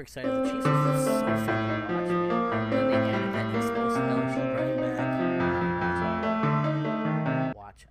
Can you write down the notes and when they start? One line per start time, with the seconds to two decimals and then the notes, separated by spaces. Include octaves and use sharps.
0.24 C4
0.45 C4
0.65 D3
0.86 C4
1.06 A3
1.27 A2
1.48 A2
1.68 D#4
1.89 F3
2.10 F3
2.30 A#3
2.52 A2
2.72 C4
2.92 A2
3.13 G3
3.34 A2
3.54 A#3
3.75 A#3
3.95 C3
4.16 C3
4.37 C4
4.58 D#4
4.78 D#4
4.98 C3
5.19 F3
5.40 F2
5.61 F2
5.81 F2
6.02 A3
6.23 A3
6.43 D3
6.64 D#4
6.84 A3
7.05 D#3
7.26 C3